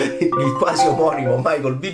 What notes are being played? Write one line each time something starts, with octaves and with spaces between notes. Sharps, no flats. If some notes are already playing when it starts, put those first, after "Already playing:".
Already playing: F4 C5
F4 C5 D6
C6
C6
A#5
F4 C5 G5
F5
D5
F5
F4 C5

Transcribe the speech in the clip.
il, quasi omonimo Michael B.